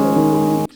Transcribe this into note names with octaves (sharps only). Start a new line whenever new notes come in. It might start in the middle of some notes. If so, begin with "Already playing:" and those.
Already playing: D#3 G#3 C#4
D#3